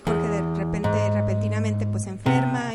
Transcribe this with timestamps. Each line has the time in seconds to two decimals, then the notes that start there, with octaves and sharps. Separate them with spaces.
0.07 E2
0.84 G#2
2.26 C3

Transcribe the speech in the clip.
Jorge de repente, repentinamente, pues se enferma